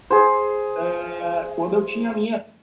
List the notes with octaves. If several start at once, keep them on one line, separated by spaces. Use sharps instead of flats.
G#4 C5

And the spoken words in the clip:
é, quando eu tinha a minha,